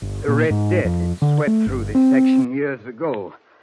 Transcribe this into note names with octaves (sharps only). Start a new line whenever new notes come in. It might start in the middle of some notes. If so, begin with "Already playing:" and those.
G1
A#2
G#2
F2
D3
A3
G1
C4